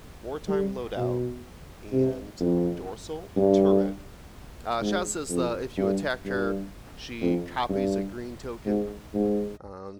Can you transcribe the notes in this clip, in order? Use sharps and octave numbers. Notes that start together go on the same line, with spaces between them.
G3
B2
C3
F2
G2
G#2
F2
G2
G2
F2
G2
G#2
G#2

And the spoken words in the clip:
Wartime Loadout, and Dorsal Turret. Uh, says uh, if you attack her, she copies a green token um,